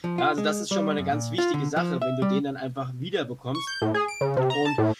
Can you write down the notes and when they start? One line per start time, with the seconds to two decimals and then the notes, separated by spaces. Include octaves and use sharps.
0.04 F3
0.18 F4
0.38 G#3
0.71 G3
0.98 F#2
1.12 A#2
1.38 F4
1.54 D3
1.76 F3
2.02 E5
2.22 G3
3.55 C#6
3.67 G6
3.82 A2
3.94 G#4
4.08 D7
4.21 C#3
4.37 C3
4.50 A#5
4.65 A5
4.78 A2